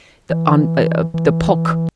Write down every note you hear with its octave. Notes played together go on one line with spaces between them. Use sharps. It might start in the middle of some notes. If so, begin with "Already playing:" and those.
E3
E3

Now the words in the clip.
the, on uh, uh, the puck.